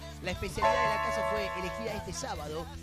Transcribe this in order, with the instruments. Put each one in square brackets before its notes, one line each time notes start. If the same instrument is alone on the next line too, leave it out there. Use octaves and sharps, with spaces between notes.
[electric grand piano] C#5 E5 A5 C6